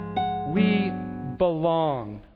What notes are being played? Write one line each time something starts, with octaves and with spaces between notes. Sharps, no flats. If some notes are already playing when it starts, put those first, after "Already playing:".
Already playing: G#2 F3 G#3
F#5
G#2 F#3 B3 D4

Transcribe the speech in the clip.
We belong.